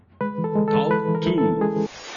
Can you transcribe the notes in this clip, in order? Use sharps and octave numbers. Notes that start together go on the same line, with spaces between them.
G#3 B4
E3
A4
G#3
A4
E3
E4 B4
E3
A#4
E4
A4
C#4
G#3 G#4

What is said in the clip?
Top Two，